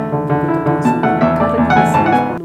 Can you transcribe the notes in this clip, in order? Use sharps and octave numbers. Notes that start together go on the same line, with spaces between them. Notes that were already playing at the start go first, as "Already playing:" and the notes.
Already playing: D3 A3
D3
D3
E4
D3
B2 A5
A3 F#5
E2 E5
A3 D5
E2
F#5
A3 G#5
G#2 A5
F#5
B3 G#5